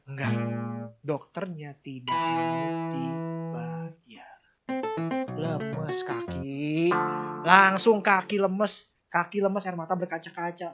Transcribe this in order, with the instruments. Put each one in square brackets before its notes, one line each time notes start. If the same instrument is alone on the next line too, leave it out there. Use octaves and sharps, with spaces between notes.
[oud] A#2 G#3
[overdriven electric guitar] E3 B5
[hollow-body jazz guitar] C4
A4
E3
C4
B1
B1
A3
B1
F#4
F4
F2
[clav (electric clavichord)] D3 F3 A3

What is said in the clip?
Enggak dokternya tidak mau dibayar. Lemes kaki, langsung kaki lemes, kaki lemes air mata berkaca-kaca.